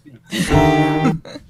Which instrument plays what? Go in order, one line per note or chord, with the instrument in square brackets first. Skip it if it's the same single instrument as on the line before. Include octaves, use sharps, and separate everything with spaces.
[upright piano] D3 E5 A#5 [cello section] D#3 [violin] G4